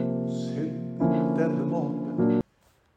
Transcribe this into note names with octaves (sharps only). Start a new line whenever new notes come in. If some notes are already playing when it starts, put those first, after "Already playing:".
Already playing: C3 F3 A#3
D3 F3 A#3 C#4 E4
A#2 F#3 A#3 D4